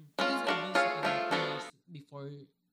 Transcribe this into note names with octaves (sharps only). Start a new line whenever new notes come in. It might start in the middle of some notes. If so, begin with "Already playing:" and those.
G#3 C#4 F4
D4 F#4 B4 D5 F5
A3 F4 G#4 C#5 F5
F3 A3 C#4 F4 G#4
F3 B3 D4 F#4 A4